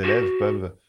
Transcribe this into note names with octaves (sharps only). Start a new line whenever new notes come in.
F#4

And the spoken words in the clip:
élèves peuvent